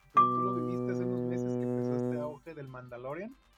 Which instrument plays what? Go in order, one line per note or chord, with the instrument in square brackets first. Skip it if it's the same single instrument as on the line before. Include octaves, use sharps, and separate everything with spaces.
[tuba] B2 [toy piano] D6